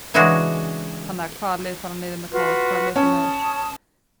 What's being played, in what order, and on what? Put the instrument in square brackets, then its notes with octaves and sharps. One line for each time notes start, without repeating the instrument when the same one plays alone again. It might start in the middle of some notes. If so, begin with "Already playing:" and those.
[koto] C#3 E3 G#3 C#4 D4 F#4
[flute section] F4 F#4 B4
[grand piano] C#4 [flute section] A5 D#6